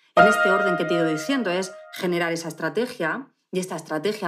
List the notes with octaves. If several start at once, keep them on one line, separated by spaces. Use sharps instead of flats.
D#5 F5 F6